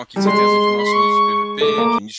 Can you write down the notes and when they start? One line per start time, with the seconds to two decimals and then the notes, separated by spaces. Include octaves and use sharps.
0.16 G3
0.25 G#3 C6
0.78 B5
0.85 C6
0.93 C#6
1.61 A3 D6
1.78 A#3